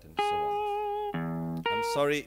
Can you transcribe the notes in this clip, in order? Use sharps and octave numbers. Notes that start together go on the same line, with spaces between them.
G#4
E2
A#4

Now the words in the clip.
and so on. I'm sorry